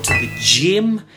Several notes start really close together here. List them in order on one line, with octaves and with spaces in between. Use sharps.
E7 B6 D#7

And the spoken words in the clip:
to the gym